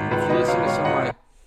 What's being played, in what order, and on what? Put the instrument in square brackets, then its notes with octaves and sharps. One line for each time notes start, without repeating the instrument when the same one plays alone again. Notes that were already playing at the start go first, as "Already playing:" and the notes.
Already playing: [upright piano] G#1
C#2 B4
B2 B4 D#5
C#2 C#5 F5
C#2 C#5 F5
C#2 D#5 F#5